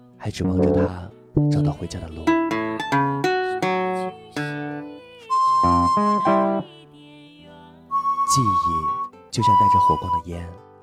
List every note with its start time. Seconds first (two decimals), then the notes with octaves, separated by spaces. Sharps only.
0.44 F#2
0.58 D2
1.36 D3
2.27 E4
2.51 A2
2.80 A5
2.92 C#3
3.24 F#4
3.62 F#3
4.36 D3
5.30 C6
5.63 F2
5.97 G#3
6.25 G3 E4 G5
7.91 C#6
9.40 B5